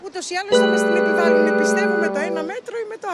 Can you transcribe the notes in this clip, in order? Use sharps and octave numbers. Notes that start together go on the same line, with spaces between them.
G3 A3 G#4 B4 F#6